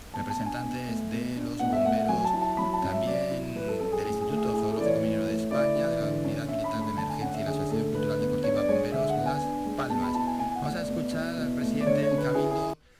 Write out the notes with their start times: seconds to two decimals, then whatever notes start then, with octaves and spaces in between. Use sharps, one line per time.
0.14 B2 A5
0.30 A5
0.38 D4
0.45 G#5
0.63 B2
0.87 A3
1.12 B2
1.36 D4
1.60 B2 F#5
1.73 E5
1.85 A3 F#5
1.96 F#5
2.08 F#3 G#5
2.25 A5
2.33 E4
2.41 A5
2.57 F#3 B5
2.73 A5
2.82 C#4
2.91 E5
3.06 F#3 D5
3.31 E4
3.55 F#3 B4
3.68 A4
3.80 C#4 A4
3.92 G#4
4.04 A2 G#4
4.21 G#4
4.29 A3
4.37 G#4
4.53 E4 G#4
4.69 A4
4.78 E3 D5
4.86 C#5
5.02 A2
5.27 A3
5.51 E4 D5
5.76 E3
6.00 D3
6.24 C#4
6.49 D3 E5
6.64 B5
6.73 A3
6.82 B5
6.97 D3 A5
7.09 G#5
7.22 C#4 F#5
7.34 E5
7.47 D3 G#4
7.70 A3 A4
7.94 D3 B4
8.19 B3
8.43 D4 C#5
8.56 D5
8.68 G#3 C#5
8.92 D3 E5
9.10 F#5
9.17 B3
9.26 G#5
9.42 D4
9.65 G#3
9.90 B2 A5
10.02 B5
10.15 E4 A5
10.27 G#5
10.39 B2 G#5
10.56 F#5
10.64 A3
10.72 D5
10.88 B2
11.12 E4
11.37 B2
11.62 A3
11.81 D5
11.86 D3 C#5
12.02 C#5
12.11 C#4
12.18 B4
12.34 E4 G#4
12.50 G#4